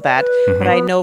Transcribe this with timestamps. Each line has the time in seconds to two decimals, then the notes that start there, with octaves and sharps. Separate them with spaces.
0.01 D5
0.16 B4
0.64 B3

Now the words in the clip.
that. Mm-hmm. But I know